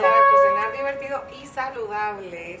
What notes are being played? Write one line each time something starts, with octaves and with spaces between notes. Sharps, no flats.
C#5